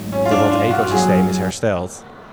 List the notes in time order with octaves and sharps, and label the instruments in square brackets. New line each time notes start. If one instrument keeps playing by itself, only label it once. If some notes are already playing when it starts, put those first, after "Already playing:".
Already playing: [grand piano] G#1 G#2 F#3 A3
[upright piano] C#4
F4
D4
F4
F#4
[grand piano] F#3 [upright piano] G#4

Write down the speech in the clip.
dat dat ecosysteem is hersteld.